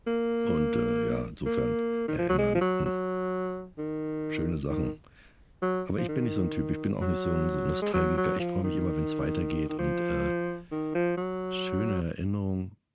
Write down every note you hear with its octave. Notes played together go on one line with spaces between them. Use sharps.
A#3
A#3
D#3
F3
F#3
G#3
F3
F#3
F#3
D#3
D#3
F#3
F3
D#3
F#3
G#3
F#3
F#3
F3
D#3
D#3
F3
D#3
F3
F#3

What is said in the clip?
Und äh, ja, insofern erinnern. Hm. Schöne Sachen. Aber ich bin nicht so ein Typ. Ich bin auch nicht so ein so Nostalgiker. Ich freue mich immer, wenn es weitergeht. Und äh, schöne Erinnerungen